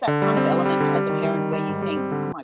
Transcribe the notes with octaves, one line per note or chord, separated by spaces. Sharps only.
D3
G3
C4
G3
G3
D3
G3
D#3
G3
D#3
G3
G#2
G3
C4
D3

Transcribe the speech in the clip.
that kind of element as a parent where you think, oh my